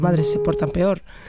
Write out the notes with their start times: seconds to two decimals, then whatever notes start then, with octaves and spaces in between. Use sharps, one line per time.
0.03 D#3
0.18 G#4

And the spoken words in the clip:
madres se portan peor.